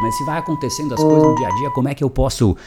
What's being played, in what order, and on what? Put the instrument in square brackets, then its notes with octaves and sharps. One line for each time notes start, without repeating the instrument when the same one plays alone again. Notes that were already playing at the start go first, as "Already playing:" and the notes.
Already playing: [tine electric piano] B5
[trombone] D#3 [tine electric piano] A#5
[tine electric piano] A#5
B5
A#5
B5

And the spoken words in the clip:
Mas se vai acontecendo as coisas no dia a dia, como é que eu posso